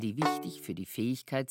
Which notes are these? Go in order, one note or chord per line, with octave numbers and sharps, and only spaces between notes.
D3 F#4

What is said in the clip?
die wichtig für die Fähigkeit